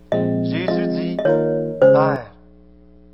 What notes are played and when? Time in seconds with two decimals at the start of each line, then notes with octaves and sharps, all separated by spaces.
0.12 A#2 F3 G#3 C4 D#5
0.68 F3 G#3 C4 F4 D#5
1.19 D#5
1.25 D#3 A#3 F4 A#4 C#5
1.82 C#3 G#3 C#4 G#4 C5